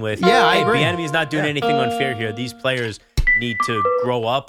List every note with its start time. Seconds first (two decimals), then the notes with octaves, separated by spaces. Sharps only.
0.23 F4 A#4
1.62 A#3
3.27 B6
3.60 D6
3.85 B4